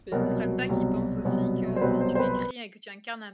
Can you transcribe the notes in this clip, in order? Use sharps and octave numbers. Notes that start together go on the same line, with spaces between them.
C2 B2 F#3 B3 A#4
C2 B2 F#3 B3
C2 B2 F#3 B3
C5
C2 B2 F#3 B3 B4
C5
C5
B4